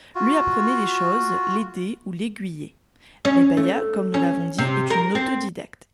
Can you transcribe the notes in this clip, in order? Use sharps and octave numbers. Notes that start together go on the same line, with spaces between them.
F4 F#4
C#4
A3
C#4
C3
A#4
C4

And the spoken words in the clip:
lui apprenaient des choses, l'aidaient ou l'aiguillaient. Mais Baya, comme nous l'avons dit, est une autodidacte.